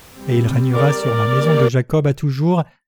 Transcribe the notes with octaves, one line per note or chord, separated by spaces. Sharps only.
G3 C4
A#4 D5
A#4 D5
G3 A#3 D4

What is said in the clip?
et il régnera sur la maison de Jacob à toujours,